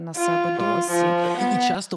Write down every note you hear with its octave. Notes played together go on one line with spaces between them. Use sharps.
F4
F4
F3
B3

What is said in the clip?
на себе досі. І, і часто